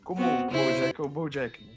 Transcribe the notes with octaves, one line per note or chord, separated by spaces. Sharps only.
B3 C4 F#4
C#3 E4 C5